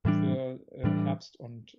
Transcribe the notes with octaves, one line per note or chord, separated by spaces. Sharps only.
A2 E3 G3 D4
A2 E3 G3 D4